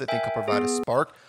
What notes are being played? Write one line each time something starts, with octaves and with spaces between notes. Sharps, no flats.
A#4 E5 G5 G#5
B3 G#4